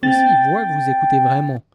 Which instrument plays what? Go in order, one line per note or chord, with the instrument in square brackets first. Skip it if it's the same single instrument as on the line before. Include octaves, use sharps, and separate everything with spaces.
[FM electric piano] C4 A6 [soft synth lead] G5